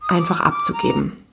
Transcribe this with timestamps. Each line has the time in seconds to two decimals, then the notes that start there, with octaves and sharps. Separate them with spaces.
0.02 D#6
0.18 D6
0.34 F6
0.50 D6
0.73 A#5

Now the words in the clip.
einfach abzugeben.